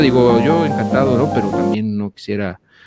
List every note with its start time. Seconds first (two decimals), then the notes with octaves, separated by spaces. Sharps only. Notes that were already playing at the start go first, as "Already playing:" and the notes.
Already playing: C2 A#2 F3
0.29 G#2 G3 A#3 G#5
0.50 G#5
0.70 G5
0.90 G1 G2 D#3 G#3 C4 F5
1.06 D#5
1.21 F5
1.31 G5
1.37 G#5
1.53 F3 A#3 C#4 F4 F5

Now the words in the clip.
Digo, yo encantado, ¿no? Pero también no quisiera